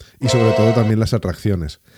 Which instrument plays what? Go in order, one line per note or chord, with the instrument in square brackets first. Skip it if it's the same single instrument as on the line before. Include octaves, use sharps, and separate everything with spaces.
[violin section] A#3 C5 E5 F#5